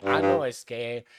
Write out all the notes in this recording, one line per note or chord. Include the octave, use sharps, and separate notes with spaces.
G2
G2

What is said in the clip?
ah, no, es que